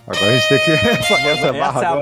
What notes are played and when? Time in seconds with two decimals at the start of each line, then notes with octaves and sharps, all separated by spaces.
0.13 D#5
1.02 F5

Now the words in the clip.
Agora a gente tem que. Essa, essa é a barra Essa é agora.